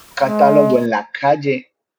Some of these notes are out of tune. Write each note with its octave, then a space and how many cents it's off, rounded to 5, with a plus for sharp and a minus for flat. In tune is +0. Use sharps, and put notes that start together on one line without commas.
G#3 +35